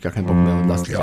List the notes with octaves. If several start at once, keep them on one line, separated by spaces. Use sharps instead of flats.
F2